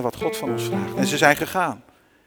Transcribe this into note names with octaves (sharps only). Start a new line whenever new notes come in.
A3
A#2
G3
G3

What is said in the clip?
wat God van ons vraagt. En ze zijn gegaan.